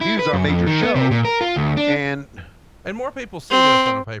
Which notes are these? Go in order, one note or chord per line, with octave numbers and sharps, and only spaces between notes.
E4
B4
F#2
F2
D#3
B3
C3
A#2
A#4
F4
D2
D4
C4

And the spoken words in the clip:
views, our major show, and and more people see this than a pay